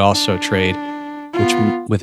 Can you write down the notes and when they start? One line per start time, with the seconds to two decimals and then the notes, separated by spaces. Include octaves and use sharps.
0.13 D4
1.33 B3 F4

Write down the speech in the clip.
also trade which with